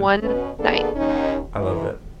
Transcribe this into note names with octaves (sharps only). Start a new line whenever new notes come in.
B2 C#4 B4
B2 A#3 B3 D4 G#4 A4
D#2 C#4 D#4
G#2 E3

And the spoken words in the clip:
one night. I love it.